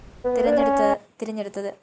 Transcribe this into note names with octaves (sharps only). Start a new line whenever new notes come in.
B3
D4
C#4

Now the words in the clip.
തിരഞ്ഞെടുത്തത് തിരഞ്ഞെടുത്തത്.